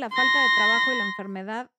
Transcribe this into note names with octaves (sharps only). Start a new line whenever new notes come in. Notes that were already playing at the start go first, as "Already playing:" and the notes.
C6 A#6